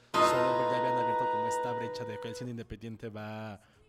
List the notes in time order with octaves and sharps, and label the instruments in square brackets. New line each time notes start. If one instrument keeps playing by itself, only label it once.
[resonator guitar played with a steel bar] A2 F4 A5 [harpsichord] D#4 [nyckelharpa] B4 [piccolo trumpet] A#5